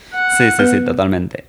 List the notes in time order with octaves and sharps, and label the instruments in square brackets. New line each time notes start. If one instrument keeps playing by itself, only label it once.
[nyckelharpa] F#5
[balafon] B3 B4